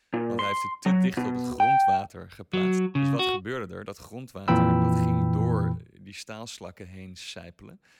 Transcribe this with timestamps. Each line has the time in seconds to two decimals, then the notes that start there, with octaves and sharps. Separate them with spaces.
0.14 A#2
0.39 C6
0.86 F#3
1.17 B2
1.60 G5
2.53 F#3
2.95 C#3
3.19 F#4
4.48 F2 A#2 E3 G5 B5 E6